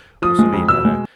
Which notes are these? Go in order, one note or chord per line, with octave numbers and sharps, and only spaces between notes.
F3 D#6
G#3
F2
B2 E6
G#3